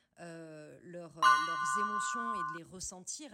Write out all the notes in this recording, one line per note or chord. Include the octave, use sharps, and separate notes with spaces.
C6 D6 F#6